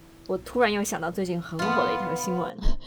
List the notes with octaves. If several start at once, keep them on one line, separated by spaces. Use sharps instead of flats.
B3 F4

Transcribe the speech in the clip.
我突然又想到最近很火的一条新闻。